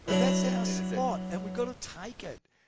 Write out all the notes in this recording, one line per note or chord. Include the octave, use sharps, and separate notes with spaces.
E3 F#3 D4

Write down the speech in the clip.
But that's in- our in spot, and we've got to take it.